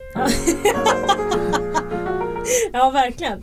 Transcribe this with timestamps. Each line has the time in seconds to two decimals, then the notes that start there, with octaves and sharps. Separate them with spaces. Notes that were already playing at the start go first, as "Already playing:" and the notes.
Already playing: C5
0.15 F#2 C#3 F#3 A#3
0.74 G#2 F#3 A#3 C#5
0.89 C5
1.03 C5
1.18 G#4
1.33 A#2 F3 G#3
1.91 A#2 F3 G#3 F4
2.06 F#4
2.21 A#4
2.35 A#4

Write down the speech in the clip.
Ja. ja verkligen.